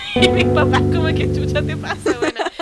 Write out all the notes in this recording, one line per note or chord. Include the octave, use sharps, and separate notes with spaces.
D2 G2 A#2 B3